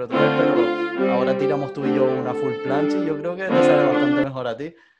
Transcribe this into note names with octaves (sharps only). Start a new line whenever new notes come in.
D3 A3 C4 F4
F4
G3 C4 G4
G4
D3 A3 C4 G4
A4
G3 D4
D3 F3 C4 F4
D4